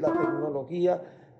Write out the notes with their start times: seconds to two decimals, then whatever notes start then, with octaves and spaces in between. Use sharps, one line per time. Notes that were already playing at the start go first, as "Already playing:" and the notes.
0.07 E4
0.14 F4
0.23 E4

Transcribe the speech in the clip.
la tecnología